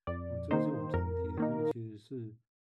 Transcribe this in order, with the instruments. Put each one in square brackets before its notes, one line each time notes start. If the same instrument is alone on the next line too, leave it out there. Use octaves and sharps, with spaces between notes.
[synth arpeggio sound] F2 D5
D#3 A#3 D#4 C5
F2 A#4
D#3 A#3 D#4